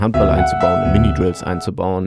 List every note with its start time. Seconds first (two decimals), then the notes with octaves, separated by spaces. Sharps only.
0.14 D2 D3 B3 F#4 E5
0.38 F#5
0.61 E5
0.84 D2 D3 B3 F#4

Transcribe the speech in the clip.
Handball einzubauen, in Mini-Drills einzubauen,